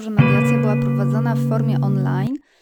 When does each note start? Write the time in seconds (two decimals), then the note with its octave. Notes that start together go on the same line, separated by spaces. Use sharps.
0.19 C#3 A#3 B4